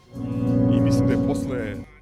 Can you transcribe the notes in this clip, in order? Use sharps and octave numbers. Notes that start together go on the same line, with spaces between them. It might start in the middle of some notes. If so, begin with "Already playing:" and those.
F1 A#1 G2 A#2 B3 C#4